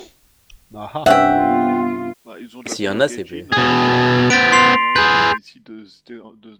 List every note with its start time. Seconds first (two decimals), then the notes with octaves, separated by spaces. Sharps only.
1.06 G2 C3 C#4 E5 F#5 G5
1.37 B3 F4
3.52 B2 G#4
4.30 B3 C5 A6 B6 D7
4.52 C6 C7 F7
4.96 G#4 B4 G6